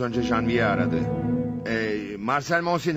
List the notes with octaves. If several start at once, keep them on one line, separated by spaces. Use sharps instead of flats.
D2 A2 E3 A#3 B3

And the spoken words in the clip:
önce Janvier aradı. Ee, Marcel Monsin